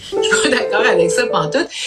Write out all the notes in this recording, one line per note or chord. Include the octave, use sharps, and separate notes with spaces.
G4
A4
C5
B4
A4
B4
C5
D5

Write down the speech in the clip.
je suis pas d'accord avec ça, pantoute.